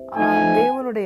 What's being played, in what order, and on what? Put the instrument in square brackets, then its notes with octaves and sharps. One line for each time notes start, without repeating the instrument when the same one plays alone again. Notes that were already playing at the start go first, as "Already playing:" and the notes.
[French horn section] F3 A3 D#4 [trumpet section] G#5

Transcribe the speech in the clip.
தேவனுடைய